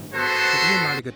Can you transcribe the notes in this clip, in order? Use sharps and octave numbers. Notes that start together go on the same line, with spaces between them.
B3 F#4 G#4 A4 C5